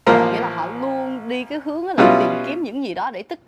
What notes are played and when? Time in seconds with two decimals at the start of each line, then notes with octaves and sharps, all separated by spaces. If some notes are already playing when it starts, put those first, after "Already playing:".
0.06 A1 F3 A#3 A#4 C5 A#5
1.98 B2 F#3 G3 C#4 E4 F4